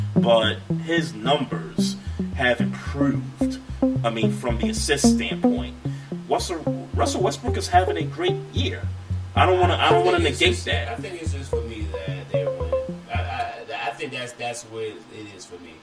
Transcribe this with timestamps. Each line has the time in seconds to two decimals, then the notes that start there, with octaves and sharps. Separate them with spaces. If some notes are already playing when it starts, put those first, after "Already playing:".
Already playing: G#2
0.16 E3 F#3
0.43 G2
0.70 E3
0.98 E3
1.25 E3
1.52 E3
1.78 C3 G3
2.06 E2
2.19 F#3
2.33 E2
2.60 C3 G3
2.87 E2
3.01 C#4
3.14 C3
3.41 C2 C4
3.69 C2
3.82 C4
3.96 C3
4.23 C3 G#3
4.50 C2
4.63 A3
4.77 C2
5.04 C#2 A#3
5.31 F3
5.44 B3
5.57 C#2
5.85 C#3
6.12 F3
6.39 C#2
6.67 C#3 C4
6.94 F2
7.06 C#4
7.20 C#3
7.47 F2 G4
7.74 F2
7.87 G#4
8.01 C#3
8.28 D3 G4
8.56 F#2
8.83 F#2
9.10 F#2
9.37 F#2
9.63 F#2
9.90 C#3 A4
10.18 F2
10.45 F2
10.72 F2
10.98 C#3
11.26 F2
11.53 D#2 A#4
11.81 D#2
11.94 B4
12.08 C#3
12.34 C#3 C#5
12.47 C5
12.60 D#2 B4
12.72 C5
12.89 F3
13.15 F2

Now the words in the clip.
But his numbers have improved. I mean, from the assist standpoint, Russell Russell Westbrook is having a great year. I don't want to. I don't want to negate just- I that. think it's just for me that they're winning. I, I, I think that's that's where it is for me.